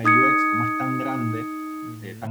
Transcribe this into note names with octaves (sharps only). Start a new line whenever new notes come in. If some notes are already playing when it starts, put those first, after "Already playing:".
D#4 D#6 G#6 C#7